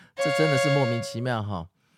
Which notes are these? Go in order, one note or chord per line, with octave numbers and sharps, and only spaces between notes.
C#5 F5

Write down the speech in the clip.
这真的是莫名其妙哈。